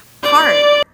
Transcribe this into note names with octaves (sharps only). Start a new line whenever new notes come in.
D5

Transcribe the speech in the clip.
part